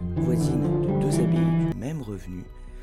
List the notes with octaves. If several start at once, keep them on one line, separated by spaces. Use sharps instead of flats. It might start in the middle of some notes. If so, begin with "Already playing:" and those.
Already playing: F2
D3 E3
D3
D3
F3
D3 G3
E3
D3
E3